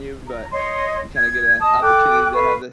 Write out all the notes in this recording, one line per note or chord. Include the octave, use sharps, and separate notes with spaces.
A#5
C#5 D#5 C6
G#6
D#5 A5 D#6
A4 G5 D6 F#6
A4 B4 F5 C#6